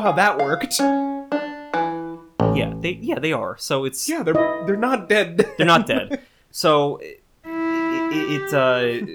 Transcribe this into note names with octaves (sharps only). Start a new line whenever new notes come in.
G#4
F5
C#4
D4
E3
A1
E4 D#5
E4
G4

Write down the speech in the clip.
how that worked. Yeah, they yeah they are. So it's Yeah, they're they're not dead. they're not dead. So it, it, it uh,